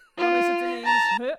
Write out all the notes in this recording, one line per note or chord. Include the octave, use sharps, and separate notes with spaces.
F4
A5 A#5